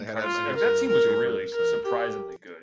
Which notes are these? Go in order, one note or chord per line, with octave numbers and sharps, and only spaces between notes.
F4
A#4
A#4
A#4
G4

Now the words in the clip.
had Encarnacion. Encarnacion, that team was Jay really Bruce, and- surprisingly good.